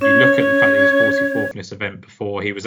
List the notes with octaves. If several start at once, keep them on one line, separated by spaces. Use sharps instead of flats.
C#4 C#5